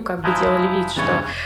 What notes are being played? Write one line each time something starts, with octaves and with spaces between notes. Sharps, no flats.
F3 G#3 D#4 E4
E2 G2 C#3 E3 C#5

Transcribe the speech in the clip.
как бы делали вид, что